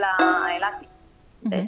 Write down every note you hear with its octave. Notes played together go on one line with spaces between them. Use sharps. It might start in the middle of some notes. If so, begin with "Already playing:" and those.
E4 F#4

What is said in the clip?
האילתי מהמם.